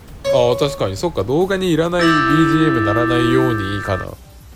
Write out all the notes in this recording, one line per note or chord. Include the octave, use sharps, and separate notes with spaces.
C#5
E4 D6 E6 G6 A6 A#6 F#7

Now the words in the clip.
あ確かに。そっか。動画にいらない BGM ならないようにいいかな。